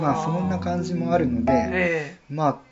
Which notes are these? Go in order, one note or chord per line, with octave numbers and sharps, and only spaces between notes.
G#3 F#5 A#5
E3
F#2
B3
F#3
B2
E2
E2
B3 E5 G#5
F#3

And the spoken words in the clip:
まあそんな感じもあるのでえまあ